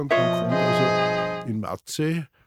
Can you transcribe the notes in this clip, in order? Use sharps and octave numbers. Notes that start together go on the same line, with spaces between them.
B2 F3 F4 C#5 D#5 E5
G2 G#4 C5 D#5